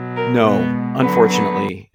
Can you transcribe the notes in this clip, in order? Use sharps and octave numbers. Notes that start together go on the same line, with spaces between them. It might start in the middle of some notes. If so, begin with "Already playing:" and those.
Already playing: B2 F#3
A#4
B2 G#3 B3
D3 F#3 B3
B3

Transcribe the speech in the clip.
No, unfortunately,